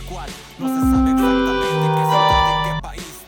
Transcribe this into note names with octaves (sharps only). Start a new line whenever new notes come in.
C4
G4 B4
D#3
D5 B5